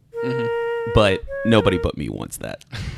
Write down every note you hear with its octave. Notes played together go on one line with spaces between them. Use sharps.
A#4
C#5
C#5
A#4